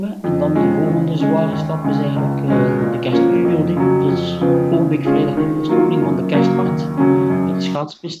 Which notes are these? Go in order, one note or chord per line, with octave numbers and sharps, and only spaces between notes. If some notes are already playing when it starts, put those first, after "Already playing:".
F2
F3 G#3 C#4
C#3
G#3 C#4
D#2
C#3 G#3
C#2
B2 G#3 C#4
A#2
F3 A#3 C#4
F2
C#3 F#3
F2
C#3 F3 B3
C#3
G#3 C#4 F4 G#4
D#3
F#3 A#3 F4
F#2
C#3 F#3 A#3
D#2
C#3 F#3 C#4
F#2